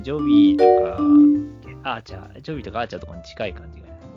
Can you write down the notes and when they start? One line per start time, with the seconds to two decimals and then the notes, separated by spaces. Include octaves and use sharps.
0.19 D4
0.59 F#4 A#4 D5 F#5
0.98 D4